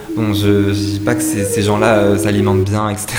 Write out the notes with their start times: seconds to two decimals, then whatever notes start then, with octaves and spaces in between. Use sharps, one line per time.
0.08 E4
0.13 D#4
0.98 D#4
1.37 B4
1.50 A#4
1.62 G#4
1.77 F#4
1.89 E4
2.34 F#4